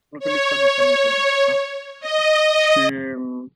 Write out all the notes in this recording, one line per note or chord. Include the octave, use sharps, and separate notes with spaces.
C#5
D#5